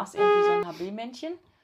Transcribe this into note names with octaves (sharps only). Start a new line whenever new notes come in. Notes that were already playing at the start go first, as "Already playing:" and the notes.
G#4